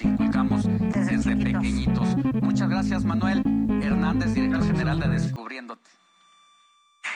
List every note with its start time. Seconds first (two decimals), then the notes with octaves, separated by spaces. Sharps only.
0.04 A1 G#3 C4
0.20 A3 C#4
0.27 A1
0.34 G#3 C4
0.50 G#2 G#3 C4
0.64 F#3 A3
0.72 A1
0.80 F#3 A3
0.95 C3 G#3 C4
1.11 A3 C#4
1.17 C2
1.25 G#3 C4
1.40 C3
1.63 C2
1.86 C3 F#3 A3
2.01 F#3 A3
2.09 C3
2.17 C#4
2.25 C4
2.31 C3 A3
2.42 G#3 C4
2.54 C3
2.77 A1
3.00 G#2 G#3
3.14 A3
3.22 A1 G#3 C4
3.35 C4
3.45 A1 A3 C#4
3.69 G#1 G#3 C4
3.83 G#3
3.90 G#1 F#3 A3
4.13 G#2 C4
4.25 A3
4.36 G#1 G#3 C4
4.59 F#1 E3 G#3
4.71 D#3 F#3
4.82 F#1 D#3
4.94 E3
5.04 C3 E3 G#3